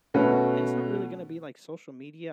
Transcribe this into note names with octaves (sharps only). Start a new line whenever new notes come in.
B2 A3 C#4 F#4 B4